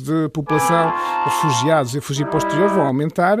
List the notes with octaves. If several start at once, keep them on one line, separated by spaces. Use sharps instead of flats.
A3 A4 B4 G#5 D6
C4 D#4 F4 A5 A#5 C#6
G3 D#4 E4